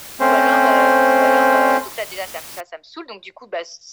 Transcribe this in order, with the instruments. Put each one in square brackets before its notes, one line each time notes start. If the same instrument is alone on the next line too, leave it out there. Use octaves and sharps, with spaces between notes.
[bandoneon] A3 C4 C#4 C5